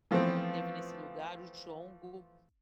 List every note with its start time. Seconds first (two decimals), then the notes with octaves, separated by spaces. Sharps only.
0.11 E3 F3 A3 B3 C4